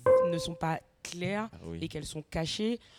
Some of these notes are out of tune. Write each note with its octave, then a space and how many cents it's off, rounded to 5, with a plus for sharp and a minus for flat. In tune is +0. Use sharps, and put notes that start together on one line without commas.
C5 -20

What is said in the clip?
ne sont pas claires Ah oui. et qu'elles sont cachées,